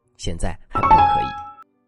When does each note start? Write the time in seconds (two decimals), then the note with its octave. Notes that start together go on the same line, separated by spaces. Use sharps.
0.75 E6
0.83 C#6
0.91 A5
0.98 G#5